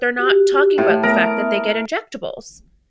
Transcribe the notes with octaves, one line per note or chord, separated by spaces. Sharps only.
F#4 G4
A2
B3 A#4 E5 D#6